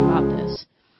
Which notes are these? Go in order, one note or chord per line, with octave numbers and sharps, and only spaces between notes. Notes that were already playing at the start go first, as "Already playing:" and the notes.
Already playing: C#2 C#3 F3 G#3